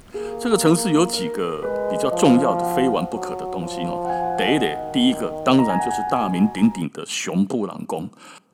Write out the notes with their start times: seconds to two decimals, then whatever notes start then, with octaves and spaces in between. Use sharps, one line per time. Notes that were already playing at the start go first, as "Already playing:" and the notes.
0.14 A#3 G#4
1.13 A#4
1.62 G#3 B4
2.11 F3 D#5
2.24 F5
2.36 F5
2.49 F5
2.61 F#5
3.11 F#3
3.60 F3
4.05 F#5
4.09 G#5
4.22 F#5
4.35 F5
4.48 D#5
4.59 D#3 F#5
5.59 A#5
5.69 G#5
5.80 F#5
5.90 G#5
6.08 B2
6.58 A#5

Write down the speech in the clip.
这个城市有几个比较重要的、非玩不可的东西哦。第一点，第一个当然就是大名鼎鼎的熊布朗宫。